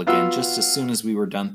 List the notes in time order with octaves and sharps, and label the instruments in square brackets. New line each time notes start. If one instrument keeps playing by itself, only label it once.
[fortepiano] B3 F4 F#4 E6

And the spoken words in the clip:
again just as soon as we were done